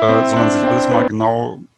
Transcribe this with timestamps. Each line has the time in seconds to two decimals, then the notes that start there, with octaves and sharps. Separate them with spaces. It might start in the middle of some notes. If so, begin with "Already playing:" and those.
Already playing: E4
0.09 C4
0.36 D4
0.64 C4
0.91 B3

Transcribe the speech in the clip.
äh, sondern sich alles mal genau